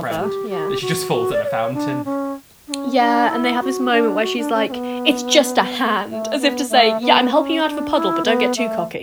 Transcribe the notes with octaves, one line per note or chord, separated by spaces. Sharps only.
G4
G4
F#4
F#4
D5
D5
C#5
D4
C#4
D4
C#4
D4
E4
F#4
D4
F#4
D4
C#4
C#4
B3
A3
B3
A3
B3
C#4
E4
D4
E4
B3
A3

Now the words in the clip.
friend yeah. that she just falls in a fountain. Yeah, and they have this moment where she's like, it's just a hand. As if to say, yeah, I'm helping you out of a puddle, but don't get too cocky.